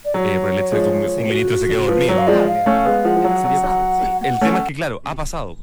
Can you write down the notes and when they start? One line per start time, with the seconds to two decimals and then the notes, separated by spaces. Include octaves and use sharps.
0.05 D5
0.14 F#3 C#5
0.72 F3 G#3
1.31 F#4
1.88 F3 B4
2.08 F#3 C#5
2.18 F5
2.27 F3 G#3 D5
2.47 F5
2.66 A3 C#4
2.85 G#3 B3
3.05 F3 G#3 F#5
3.16 F3
3.24 F#3
3.44 F#3
3.63 F#3
4.21 F#5
4.41 A3 C#4
4.51 F#5